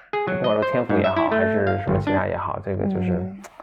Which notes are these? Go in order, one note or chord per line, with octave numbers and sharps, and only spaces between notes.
G#4
F#3
D#5
C5
G#2
E5
E4
A3
F5
G#1
D4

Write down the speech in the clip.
你不管说天赋也好，还是什么其他也好，这个就是